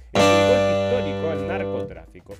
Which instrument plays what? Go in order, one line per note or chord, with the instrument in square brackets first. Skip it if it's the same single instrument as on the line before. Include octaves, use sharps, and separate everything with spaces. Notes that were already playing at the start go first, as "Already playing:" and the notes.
[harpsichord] G2 D4